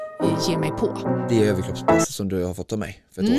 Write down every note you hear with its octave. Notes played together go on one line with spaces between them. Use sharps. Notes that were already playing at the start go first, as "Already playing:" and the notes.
Already playing: D#5
A2 G3 C4 D#4
B2 F#3 C4
E3 A3 E5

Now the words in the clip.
eh, ge mig på? Det överkroppspasset som du har fått av mig för ett Mm.